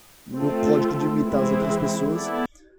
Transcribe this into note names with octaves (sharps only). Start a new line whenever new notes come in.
A3 C4 F4 A4
E3 G#3 C4 E4 G#4
B3 E4 A4 D5